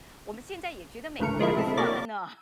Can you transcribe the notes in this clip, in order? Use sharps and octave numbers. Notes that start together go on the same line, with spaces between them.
G1 C#2 A2 D3 A#4 C#6
F3 G#3 A#3 E4
C3 A4 B5
B2 A#3 C#5 D5 A#5 A6